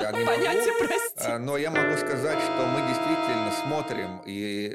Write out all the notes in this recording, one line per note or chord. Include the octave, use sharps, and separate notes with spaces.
A#4
G#1 D4 A4 E5
D#4 E4 F5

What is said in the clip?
я не Понятие могу, прости. Э, но я могу сказать, что мы действительно смотрим, и